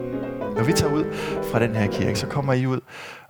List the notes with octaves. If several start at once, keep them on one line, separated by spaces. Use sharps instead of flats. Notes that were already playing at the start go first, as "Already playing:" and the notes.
Already playing: B2 C#4 C5
G#3 C#4
C5
G#2 B4
A4
D#3 G3 A4
A4
G#2
A#4
D#3 G3
B4
G2 C5
B4
D#3 F#3 A#3
C5
G2